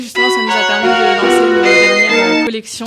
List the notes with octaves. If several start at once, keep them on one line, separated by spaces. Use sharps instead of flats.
F#4 B5
C#5 F#5 A#5
F#4 A#4 F5
B3 F4 G4 B4
D#5 C7
A#3 D#4 A#4 A5 C#7